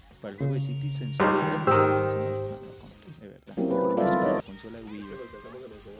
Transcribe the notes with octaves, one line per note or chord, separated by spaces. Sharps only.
C#3
C#2 G3 G#3 D#4 C6
D#3
G#2 D#3 G4 C5 E6
F#3 A#3 C4 C#4 E4 G4
B4
F#3 G3 F4 A4 D5 E5
D#3 B3 C4
D#4 C#5 D#5